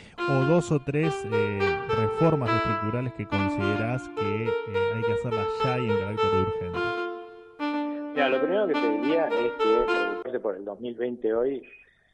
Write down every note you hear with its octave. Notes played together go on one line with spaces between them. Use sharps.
F4
G4
A#4
G4
A4
A4
E4
D4
F4
A4
A#4
A#4
A#4
A4
A4
A#4
A4
F4
D4
C4
D4
D4
A#4
A4
F4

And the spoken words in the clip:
o dos o tres eh, reformas estructurales que consideras que eh, hay que hacerlas ya y en carácter de urgente. Mira, lo primero que te diría es que preocuparse por el 2020 hoy